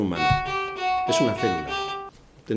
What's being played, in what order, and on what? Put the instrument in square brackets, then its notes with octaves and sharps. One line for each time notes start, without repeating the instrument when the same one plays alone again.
[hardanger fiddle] F#4
G4
F#4
E4
F#4
G4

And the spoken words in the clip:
humano, es una célula. Usted